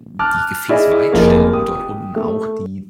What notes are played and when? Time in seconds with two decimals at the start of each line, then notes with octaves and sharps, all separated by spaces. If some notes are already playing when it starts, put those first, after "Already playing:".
0.19 A5 D6 F6 F#6
0.69 E4 G#4 D5 D#5
1.11 F1 F3 A#3 G#4
1.53 G4 D#6
2.16 A3